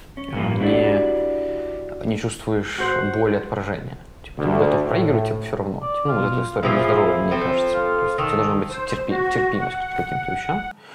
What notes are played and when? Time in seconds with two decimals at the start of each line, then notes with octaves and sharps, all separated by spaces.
0.17 C#4
0.35 A2 E3 F3 A#3 B3
0.60 D4 E4 F#4 G4 D5
2.78 F#4 C5 F#5
4.38 D2
4.85 A2
5.82 D5
6.08 F4
6.63 A#2 F3 E4 G#4
7.31 F3 C4 A4
7.74 F4
8.18 D#3 A4
8.69 C5
9.10 F#4
9.59 F#5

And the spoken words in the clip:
а, не, не чувствуешь боли от поражения. Типа, ты готов проигрывать, тебе все равно. Типа, ну, вот Мгм, эта история нездоровая, мне кажется. То есть у тебя должна быть терпи- терпимость к каким-то вещам.